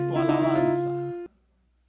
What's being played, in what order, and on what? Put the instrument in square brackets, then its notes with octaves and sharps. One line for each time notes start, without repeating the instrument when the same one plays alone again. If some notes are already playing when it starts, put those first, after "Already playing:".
Already playing: [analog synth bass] C#3 [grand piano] F4
[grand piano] E4
D#4
E4
F4